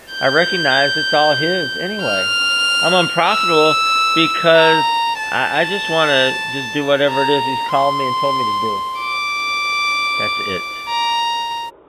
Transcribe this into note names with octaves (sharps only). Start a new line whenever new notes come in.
G6
F6
E6
A#5
A5
A#5
C6
D6
A#5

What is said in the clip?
I recognize it's all his anyway. I'm unprofitable because I, I just want to just do whatever it is he's called me and told me to do. That's it.